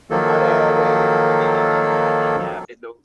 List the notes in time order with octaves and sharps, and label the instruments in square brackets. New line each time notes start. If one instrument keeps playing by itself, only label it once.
[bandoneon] D#3 F3 F#3 A#3 A4